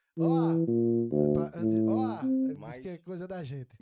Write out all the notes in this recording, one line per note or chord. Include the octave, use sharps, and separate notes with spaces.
E3
A#2
D2
A2
C4